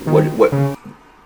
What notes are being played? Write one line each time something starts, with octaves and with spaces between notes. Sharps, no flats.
D#3
C#3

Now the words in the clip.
What what